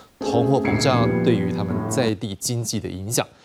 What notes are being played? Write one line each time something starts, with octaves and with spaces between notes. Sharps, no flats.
A3 C4 C#4 G#4
D#1 G#1 D2 G#6 C7 C#7
A#2 F3 G3 B3
G1 A2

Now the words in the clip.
通货膨胀对于他们在地经济的影响。